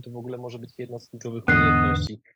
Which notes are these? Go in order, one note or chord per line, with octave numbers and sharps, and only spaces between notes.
E2 G#2 D3 B3 D#5 F#6 C7